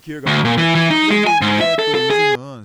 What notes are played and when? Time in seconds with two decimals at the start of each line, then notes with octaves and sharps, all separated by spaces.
0.27 D2
0.45 A#2
0.58 E3
0.75 E3
0.90 D#4
1.11 G#3
1.27 G#5
1.41 G#2
1.61 E5
1.79 A4
1.95 A4
2.10 G#4